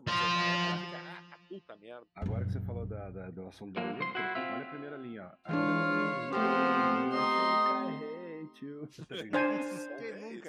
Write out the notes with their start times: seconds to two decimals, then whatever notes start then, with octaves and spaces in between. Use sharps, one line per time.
0.07 F3 C5
2.22 A#1 F#2
3.77 D3 F3 A#3
3.99 C2 C5 C6
4.15 E4 F#4
4.35 C4 F4 E5
5.49 E3 G#3 D4 F4 C#5 F5
6.33 F3 A3 B3 C4 G4 C5
7.13 D#4 D#5 C6
9.33 D4 C5 G#5